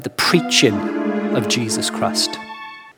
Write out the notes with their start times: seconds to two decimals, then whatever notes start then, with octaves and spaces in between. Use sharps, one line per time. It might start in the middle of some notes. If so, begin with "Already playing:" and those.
0.22 B3 F5
0.63 G#3 A3 D4 E4 F4 G#4
1.61 A3 D#4 F4
2.17 A5 C#6